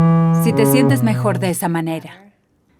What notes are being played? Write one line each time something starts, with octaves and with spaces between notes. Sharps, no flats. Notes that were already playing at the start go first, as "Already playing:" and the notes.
Already playing: E3
C#3
B2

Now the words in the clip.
Si te sientes mejor de esa manera.